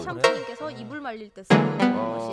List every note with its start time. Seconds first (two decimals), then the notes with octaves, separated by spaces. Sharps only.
0.24 A#4 C5 E5 A#5 C#6
1.50 D3 E3 F#3 G#3 A#3 G#4
1.80 G3 B3